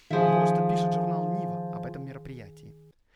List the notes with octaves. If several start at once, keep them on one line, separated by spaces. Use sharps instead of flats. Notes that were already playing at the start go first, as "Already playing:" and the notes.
D#3 F3 G#4 E5